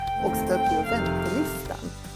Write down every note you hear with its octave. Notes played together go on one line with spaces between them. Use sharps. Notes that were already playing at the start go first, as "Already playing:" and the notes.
Already playing: G5
D#2 D#3 A3 C4
G5
F2 C3 D#3 F5
F5